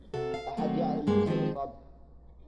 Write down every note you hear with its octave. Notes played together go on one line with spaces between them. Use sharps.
C3 F#4 A4
F5
D#3 F#3 A3 A#3 C4
G2 G#3 A#3
D#3 F3 G3 G#3 C4